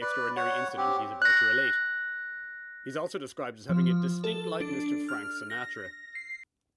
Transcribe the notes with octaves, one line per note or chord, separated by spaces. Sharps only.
B4 D5
C#5 F#5
C4 G4
F#6 A#6
F3
A4
D4
F6
A#6
C7